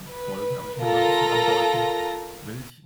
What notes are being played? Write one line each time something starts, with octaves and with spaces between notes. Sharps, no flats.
B4
F4 A4 A#4 A#5 A#6